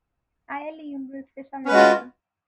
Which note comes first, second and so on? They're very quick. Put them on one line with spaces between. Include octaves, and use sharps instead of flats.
C#4 B4 G#3 F#4 F4